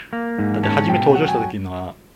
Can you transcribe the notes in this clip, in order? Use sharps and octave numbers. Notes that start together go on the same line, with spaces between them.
A#3
G#2
C#4 A5
B2 G5
F#3 F#5
G#5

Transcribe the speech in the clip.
だって初め登場した時の